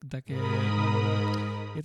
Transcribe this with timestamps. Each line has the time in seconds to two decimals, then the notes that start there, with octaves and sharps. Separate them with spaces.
0.25 G#2 A#4 B5 D#6